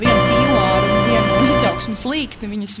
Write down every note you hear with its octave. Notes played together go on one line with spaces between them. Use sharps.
B1 D5 C6